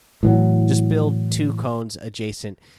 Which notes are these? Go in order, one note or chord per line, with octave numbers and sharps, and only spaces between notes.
A2 E3 F#3